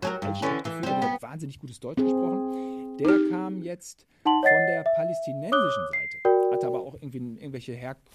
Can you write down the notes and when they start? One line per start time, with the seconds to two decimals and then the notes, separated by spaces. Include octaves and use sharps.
0.02 F#3 G#4 A#4
0.22 G2
0.42 D3 E3 C#4
0.65 E3
0.83 G3 C4
1.02 B3
1.97 C4 G#4
3.05 D#4 G4
4.25 D#4 F#5 A5 C6 F#7
4.43 C#5 D#5 F#5 A6 C7
4.86 E5
5.52 C#5 D6 D#6 F#6 G7
5.93 C7
6.25 F#4 A#4 D5 G5